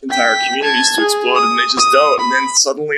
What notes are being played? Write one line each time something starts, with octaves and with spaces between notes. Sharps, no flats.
G5 B6
A5 G#6
G#4
D#6
D#6
B5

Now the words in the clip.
entire communities to explode, and they just don't. And then suddenly